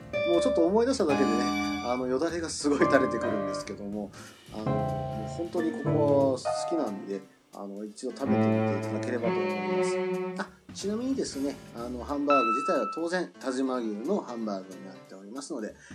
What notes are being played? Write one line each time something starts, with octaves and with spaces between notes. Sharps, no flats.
D5
G#3 D4 F#5 G#5 D6
A#2 D3 D#3 C5 D5
G2 D#5 G6
E2 C#3 C5 E5 G5
A#3 A6
F#2 A2 D3 E4 A4 B4
D#5 F5 F#5 A5 D#6
A2
F#3
E6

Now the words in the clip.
もうちょっと思い出しただけでねあのよだれがすごい垂れてくるんですけどもあのもう本当にここは好きなんであの一度食べてみていただければと思いますあちなみにですねあのハンバーグ自体は当然田島牛のハンバーグになっておりますので